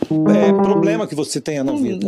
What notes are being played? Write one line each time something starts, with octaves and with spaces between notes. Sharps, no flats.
D#3
G#3
G3
G3
E3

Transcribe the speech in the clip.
é, problema que você tenha na vida.